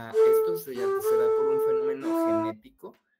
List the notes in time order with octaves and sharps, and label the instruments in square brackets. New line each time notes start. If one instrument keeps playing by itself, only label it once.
[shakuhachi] A4
G4
A4
E4